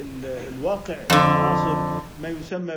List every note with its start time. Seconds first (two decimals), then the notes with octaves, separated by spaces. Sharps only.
1.10 F2 D3